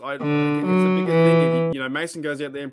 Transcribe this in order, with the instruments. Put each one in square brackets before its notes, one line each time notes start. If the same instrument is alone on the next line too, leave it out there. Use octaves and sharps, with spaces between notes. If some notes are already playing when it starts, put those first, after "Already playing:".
[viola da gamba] D3
F#3
E3